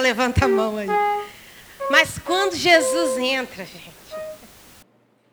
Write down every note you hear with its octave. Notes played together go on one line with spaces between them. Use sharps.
G4
G#4
C#5
C#5
C5
D#5